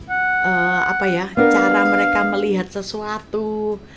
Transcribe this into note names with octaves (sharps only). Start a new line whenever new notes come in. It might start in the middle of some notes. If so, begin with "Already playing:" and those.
F#5
B3 D4 A#4 F5